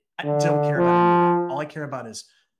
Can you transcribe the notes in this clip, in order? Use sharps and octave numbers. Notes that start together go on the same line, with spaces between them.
D3
F3